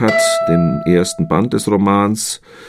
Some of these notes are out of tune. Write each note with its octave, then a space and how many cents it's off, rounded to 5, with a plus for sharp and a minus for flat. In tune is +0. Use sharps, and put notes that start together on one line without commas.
E5 +10